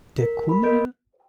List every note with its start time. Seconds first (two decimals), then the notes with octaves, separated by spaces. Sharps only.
0.18 A#4
0.49 B5
0.62 B3 A#4 D#5 G6 D7